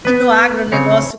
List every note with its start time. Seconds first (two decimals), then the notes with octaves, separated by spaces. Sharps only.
0.05 B3 B4
0.72 C#3 C4 C#5